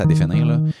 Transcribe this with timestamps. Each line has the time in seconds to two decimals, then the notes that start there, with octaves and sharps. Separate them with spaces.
0.04 D#3
0.33 D#3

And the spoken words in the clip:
à définir, là,